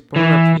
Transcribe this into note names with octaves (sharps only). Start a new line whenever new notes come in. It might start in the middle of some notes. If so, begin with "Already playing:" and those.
E3